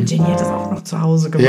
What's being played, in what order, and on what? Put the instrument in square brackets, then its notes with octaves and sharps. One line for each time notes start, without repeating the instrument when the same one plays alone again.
[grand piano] G2 E3 G#3 [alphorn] F3